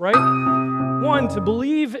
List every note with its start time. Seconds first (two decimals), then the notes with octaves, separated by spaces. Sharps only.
0.13 C3 D#6
0.46 C3
0.80 C3
1.13 F#1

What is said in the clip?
right? One, to believe